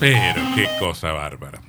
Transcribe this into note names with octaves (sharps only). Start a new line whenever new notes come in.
F#5 G#5
B3 C4
D#5